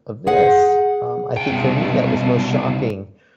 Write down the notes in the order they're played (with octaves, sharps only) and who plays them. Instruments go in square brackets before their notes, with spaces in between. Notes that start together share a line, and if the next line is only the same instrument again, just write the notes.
[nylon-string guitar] G#4 F#5
[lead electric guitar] C#2 G5
C2 B2